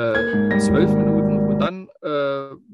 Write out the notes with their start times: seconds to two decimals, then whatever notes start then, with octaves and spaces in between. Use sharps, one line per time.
0.15 A#3 G#6
0.33 G#2
0.51 G3 A#6
0.69 G#1
0.87 A#3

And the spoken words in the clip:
zwölf Minuten und dann äh,